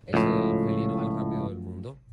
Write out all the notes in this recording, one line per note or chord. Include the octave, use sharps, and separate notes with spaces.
C#2 A2 F3 A3 F4